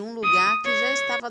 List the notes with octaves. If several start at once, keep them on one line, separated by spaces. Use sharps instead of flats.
D#6
C#5